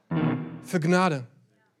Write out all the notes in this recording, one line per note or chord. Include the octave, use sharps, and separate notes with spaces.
E2 B2 D#3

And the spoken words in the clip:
Für Gnade.